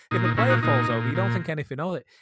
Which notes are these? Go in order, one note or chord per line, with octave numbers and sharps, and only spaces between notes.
A#2 D#4
D#4
A#2 C#4 E4
D#4 F#4
A#2 D#4
A#2
A#2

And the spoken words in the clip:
If a player falls over, you don't think anything of it.